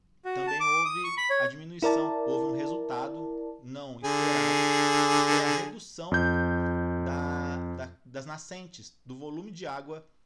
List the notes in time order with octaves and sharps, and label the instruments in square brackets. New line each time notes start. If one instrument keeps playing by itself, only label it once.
[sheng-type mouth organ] F#4
A5
D6
D#6
C#6
B5
C#5
[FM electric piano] E4 A#4 D5 A5
[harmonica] D3 G#4
[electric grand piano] F2 G6